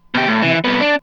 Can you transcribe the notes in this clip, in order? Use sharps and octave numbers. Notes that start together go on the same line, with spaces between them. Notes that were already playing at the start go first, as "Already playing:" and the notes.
B2 G4
A2
E3
C2 B3
D4